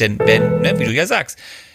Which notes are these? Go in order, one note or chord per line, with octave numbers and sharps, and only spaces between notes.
E1 A4
B4